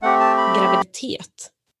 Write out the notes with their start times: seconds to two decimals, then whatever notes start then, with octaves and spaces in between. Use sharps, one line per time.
0.02 A3 C4 G4 F#5
0.20 A5
0.37 B5